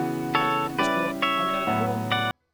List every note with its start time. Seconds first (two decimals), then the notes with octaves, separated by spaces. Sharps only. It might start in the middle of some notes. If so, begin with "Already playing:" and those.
Already playing: C#3 E3 B3 F#4
0.35 A4 C#5
0.78 G3 C#4 E4 G4 B4 D5
1.22 C#5 E5
1.67 A2 F#3 B3
2.12 D5 F#5